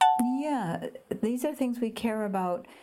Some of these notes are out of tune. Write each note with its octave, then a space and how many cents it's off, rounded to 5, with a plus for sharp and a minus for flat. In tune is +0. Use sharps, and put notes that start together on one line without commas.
F#5 +0 A5 +0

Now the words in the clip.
Yeah, these are things we care about